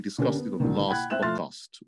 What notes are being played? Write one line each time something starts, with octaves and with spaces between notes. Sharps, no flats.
D3 C#4 G4 A#4
B3
C2 A2 D3 D#3
F#5 G5 B5 F#6 G#6
C4 E5 F#6 E7
F3 A3 E5 C6 F6 A6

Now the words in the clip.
discussed it on the last podcast